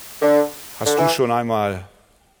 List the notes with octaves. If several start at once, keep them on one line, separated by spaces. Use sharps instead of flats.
D3
D3
E3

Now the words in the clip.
Hast du schon einmal